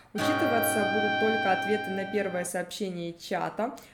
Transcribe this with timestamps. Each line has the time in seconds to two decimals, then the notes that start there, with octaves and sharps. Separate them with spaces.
0.18 G#2 B2 C#4 G5